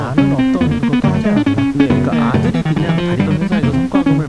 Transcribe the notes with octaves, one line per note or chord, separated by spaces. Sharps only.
E2 C#3 C#4
C4
F2 D3 B3
A#3
A#3
B3
F#2 D3 A#3
A3
G#3
D4
G#2 C#4
C#4
C#4
F#2 C#3 B3
A#3
F#2 C#3 A3
F3
E3
D#3
G2 D3 E3
E3
F3
G2 D3 G3
F#3
G3
G#3
E2 C3 A#3
C4
C#4
D3 C#4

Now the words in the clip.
아, 나는 어떤 것도 하지 않았다. 네. 그러니까 예. 아들이 그냥 다니던 회사에서 성과금을